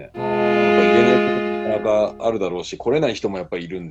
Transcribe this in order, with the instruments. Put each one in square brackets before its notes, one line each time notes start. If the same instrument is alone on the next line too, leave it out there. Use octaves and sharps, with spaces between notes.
[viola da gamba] G#3 F4